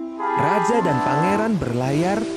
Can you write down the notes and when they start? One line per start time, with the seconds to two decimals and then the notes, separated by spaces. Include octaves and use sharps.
0.19 G4 G#4 F5 A5 B5
0.78 B3 D4 E4 A5 C6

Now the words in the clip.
Raja dan pangeran berlayar